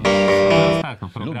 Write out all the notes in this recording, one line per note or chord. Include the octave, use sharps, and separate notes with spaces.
G2 A#3
G2
E3